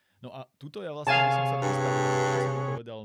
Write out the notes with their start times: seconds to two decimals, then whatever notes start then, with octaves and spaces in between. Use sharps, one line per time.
1.07 C3 G#4 C#5 F5 G#5 A5
1.62 G2